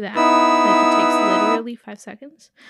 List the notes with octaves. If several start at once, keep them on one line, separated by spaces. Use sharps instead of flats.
B3 D#4 E4 B4 E6